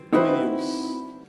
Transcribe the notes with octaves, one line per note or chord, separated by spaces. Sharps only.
C4 D#4 E4 F#4 B4 C5